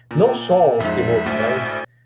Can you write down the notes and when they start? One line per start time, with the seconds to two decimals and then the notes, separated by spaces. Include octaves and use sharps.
0.11 A#2
0.80 F2 G#2 E5
1.25 G#1 D2 A2